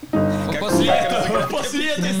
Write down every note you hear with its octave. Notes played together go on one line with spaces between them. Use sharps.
G1 G2 D#4
G2 E3 F4 C5
C#5 D#5 F5 F#5
C#5 D#6